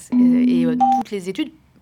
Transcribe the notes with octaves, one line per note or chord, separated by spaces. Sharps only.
B3
G5